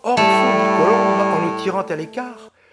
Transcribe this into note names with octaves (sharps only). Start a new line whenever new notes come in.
A2 G3 A3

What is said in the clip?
Orso, dit Colombe en le tirant à l'écart,